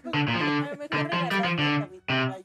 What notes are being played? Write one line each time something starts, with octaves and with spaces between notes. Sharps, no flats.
D3
A#2
F3
D3
D3
F3
G3
F3
D3
C3